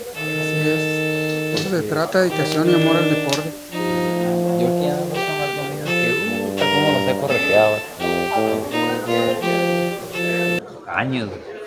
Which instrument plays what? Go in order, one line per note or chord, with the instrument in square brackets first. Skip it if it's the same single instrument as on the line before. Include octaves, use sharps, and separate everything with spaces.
[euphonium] D#3 [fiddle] A4
[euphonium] D#3 [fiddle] G4
[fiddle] D4
[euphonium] F3 [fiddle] D#4
[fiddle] G4
[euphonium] F3 [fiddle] A4
[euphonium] G2
[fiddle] A#4
A4
[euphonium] F2 [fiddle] G4
[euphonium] A2
[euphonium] A#2 [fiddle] D#4
[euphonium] A#2 [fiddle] F4
[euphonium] F3 [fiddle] G4
[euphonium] F3 [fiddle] A4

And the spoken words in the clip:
Así es. Eso se trata, dedicación y amor al deporte. Sí, Yo aquí ando mucho más conmigo que, uh, está como los he correteado. Años.